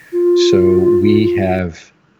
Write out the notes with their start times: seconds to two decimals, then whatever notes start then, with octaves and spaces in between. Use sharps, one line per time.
0.12 F4